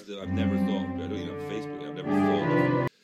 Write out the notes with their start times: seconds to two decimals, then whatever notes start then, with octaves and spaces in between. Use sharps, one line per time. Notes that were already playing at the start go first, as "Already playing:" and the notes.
0.23 F#2 G3 C4
1.10 D3
2.05 G2 A3 D4 G4 G#4
2.39 C3 D#3 F3 D4 F4 B4